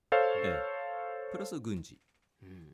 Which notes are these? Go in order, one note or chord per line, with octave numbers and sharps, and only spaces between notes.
A4 C5 C#5 F5